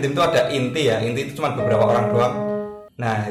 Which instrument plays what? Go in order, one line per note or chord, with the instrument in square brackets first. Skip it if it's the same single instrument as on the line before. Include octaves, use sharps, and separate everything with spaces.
[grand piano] E5
[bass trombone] G#3 [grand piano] D#5
[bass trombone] G#3